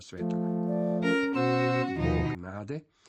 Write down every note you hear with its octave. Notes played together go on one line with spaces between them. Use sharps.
F3 A3
D5
C#4 A#4
B2 F#4 C5 E6
D#2 B2 F3 D#4